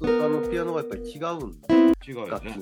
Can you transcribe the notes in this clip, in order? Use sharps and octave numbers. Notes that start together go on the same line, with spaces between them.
B3 A#4
B3 C4 E4